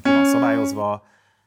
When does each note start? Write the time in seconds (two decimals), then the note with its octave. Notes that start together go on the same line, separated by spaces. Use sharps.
0.05 C#4